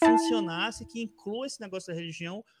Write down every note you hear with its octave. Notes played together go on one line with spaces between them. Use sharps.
E4 A5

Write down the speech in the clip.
funcionasse, que inclua esse negócio da religião